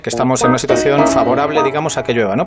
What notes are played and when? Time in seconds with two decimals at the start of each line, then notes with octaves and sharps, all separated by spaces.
0.13 A#2
0.41 A#3 D#4
0.69 A#2 D#4 F#4
0.98 A#3 C#4 D#4 E4
1.26 A#2
1.55 A#3 D#4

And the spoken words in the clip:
que estamos en una situación favorable, digamos, a que llueva, ¿no?